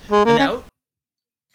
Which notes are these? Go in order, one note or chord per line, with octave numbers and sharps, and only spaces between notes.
G#3
A#3
C#4